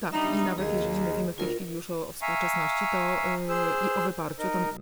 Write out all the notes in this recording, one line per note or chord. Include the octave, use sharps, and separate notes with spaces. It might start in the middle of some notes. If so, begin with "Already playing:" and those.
G3 D4 D#4 E5
D#2 G#4 D#5
D2 F4 A#4
E5 F5 G#5 A#5 C#6
G#4 C5 E6
D#4 A#4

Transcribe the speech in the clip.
tak i nawet powiedzieć. jeżeli mówimy w tej chwili już o, o współczesności to yy, i o wyparciu, to